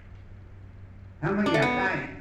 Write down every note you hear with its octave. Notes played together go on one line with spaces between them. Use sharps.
D4
A3
B3